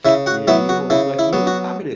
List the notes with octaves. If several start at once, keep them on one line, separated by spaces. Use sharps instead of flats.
C#3 E4 E5
F#4 F#5
F#3 B3 E4 E5
F#4
C#3 E4
E4
F#3 B3
F#4